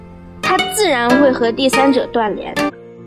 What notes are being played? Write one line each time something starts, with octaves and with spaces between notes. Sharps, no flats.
G4 D#5
F#5
G3 E4
A#4 D#5
D4 G4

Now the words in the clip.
他自然会和第三者断联。